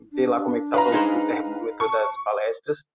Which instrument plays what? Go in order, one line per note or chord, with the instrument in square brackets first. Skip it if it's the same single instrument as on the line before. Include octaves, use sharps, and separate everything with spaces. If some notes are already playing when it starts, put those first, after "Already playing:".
[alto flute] D4
[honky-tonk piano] B4 F5 A#5
[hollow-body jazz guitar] D#4 G#4 C5
[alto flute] A5 [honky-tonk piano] C#6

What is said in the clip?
ver lá como é que estava o termômetro das palestras,